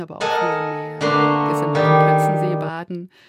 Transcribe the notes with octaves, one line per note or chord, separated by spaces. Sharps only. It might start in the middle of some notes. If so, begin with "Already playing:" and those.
A4 A#4 D#5 F#5 G#5 A5
D3 A3 A#3 F#4 B4 C6
D#3 G3